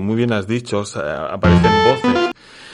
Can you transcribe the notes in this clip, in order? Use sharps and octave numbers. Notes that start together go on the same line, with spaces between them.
F2
A4
B3
F4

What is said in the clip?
muy bien has dicho, aparecen voces.